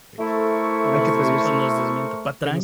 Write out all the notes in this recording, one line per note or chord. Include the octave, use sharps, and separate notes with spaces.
A3 E4 A4 A#4 C5 C#6